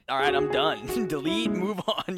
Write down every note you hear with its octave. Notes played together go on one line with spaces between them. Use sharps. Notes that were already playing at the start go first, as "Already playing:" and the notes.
G#4
F#4
G#4
G#4
F#4
E4
G#3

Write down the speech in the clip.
All right, I'm done. Delete, move on.